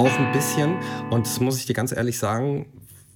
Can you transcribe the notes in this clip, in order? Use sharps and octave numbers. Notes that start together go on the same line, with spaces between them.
A2 D3 B3 F#4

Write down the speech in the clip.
Auch ein bisschen, und das muss ich dir ganz ehrlich sagen,